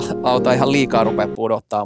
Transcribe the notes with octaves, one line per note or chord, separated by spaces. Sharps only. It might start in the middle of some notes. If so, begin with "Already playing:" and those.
Already playing: A#2 G3 A#3 C#4 F4 G#4
A#2 G3 A#3 C#4 G4 A#4
C#2 C#3 G3 F4 G#4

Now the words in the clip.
auta ihan liikaa rupea pudottaa.